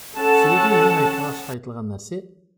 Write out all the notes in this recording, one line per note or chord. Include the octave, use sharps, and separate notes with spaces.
C#4 A4 F#5 A5